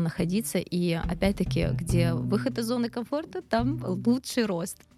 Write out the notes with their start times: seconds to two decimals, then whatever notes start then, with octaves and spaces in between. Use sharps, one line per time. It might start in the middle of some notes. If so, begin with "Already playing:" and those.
0.18 D3
1.04 E3
1.25 D3
1.46 C3
1.62 C3
1.68 B2
1.89 B2
3.59 B2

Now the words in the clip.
находиться. И опять-таки, где выход из зоны комфорта, там лучший рост.